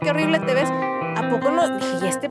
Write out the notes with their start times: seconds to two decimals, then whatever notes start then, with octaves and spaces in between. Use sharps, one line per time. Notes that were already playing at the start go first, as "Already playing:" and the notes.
0.02 E3
0.22 G3
0.42 E3
0.62 C4
0.82 G4
1.01 E3
1.22 C4
1.42 C4
1.62 C4
1.81 C4
2.01 C4